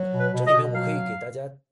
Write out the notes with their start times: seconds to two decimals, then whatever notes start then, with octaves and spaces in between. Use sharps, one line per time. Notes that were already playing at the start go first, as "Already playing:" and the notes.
Already playing: F#3
0.12 B2
0.19 B4
0.32 B2
0.47 D#5
0.53 B2
0.73 F#3 F5